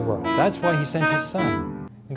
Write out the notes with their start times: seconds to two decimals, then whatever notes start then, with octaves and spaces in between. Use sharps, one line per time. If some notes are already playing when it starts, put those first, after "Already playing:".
Already playing: D#2 C#3 F3 A#3 C#4
0.25 E4
0.63 D#4
1.01 D#4
1.39 D#2 D3 G3 B3 E4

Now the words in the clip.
world. That's why he sent his son. And